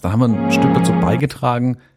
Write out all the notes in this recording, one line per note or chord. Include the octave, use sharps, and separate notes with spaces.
G#2 F3 A#3 C#4 G#4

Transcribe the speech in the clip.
Dann haben wir ein Stück dazu beigetragen,